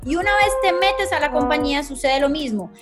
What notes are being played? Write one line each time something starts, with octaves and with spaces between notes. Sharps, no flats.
C5
B3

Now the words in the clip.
Y una vez te metes a la compañía sucede lo mismo.